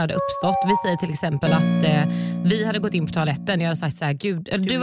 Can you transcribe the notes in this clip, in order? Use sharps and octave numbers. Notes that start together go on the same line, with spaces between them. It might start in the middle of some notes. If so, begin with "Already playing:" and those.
C#5
G5
A#5
A#1 C#5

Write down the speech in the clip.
hade uppstått, vi säger till exempel att eh, vi hade gått in på toaletten jag hade sagt så här, gud, eller du, och